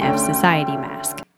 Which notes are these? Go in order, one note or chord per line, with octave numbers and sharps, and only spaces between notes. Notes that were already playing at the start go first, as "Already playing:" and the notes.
D2 D3 A3 C#4 G5